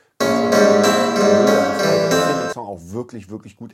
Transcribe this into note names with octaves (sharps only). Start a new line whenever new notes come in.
A#1 C#4
G#2 G3 C#4
A#1 C4 E4
G#2 G3
F2 C#4
E3 G3
F2 C4